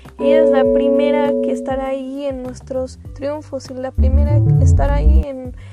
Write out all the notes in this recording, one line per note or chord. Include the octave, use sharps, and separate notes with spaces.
B3 A4 C#5
D2
D2
A2
D3
F2
E1
G#1
C2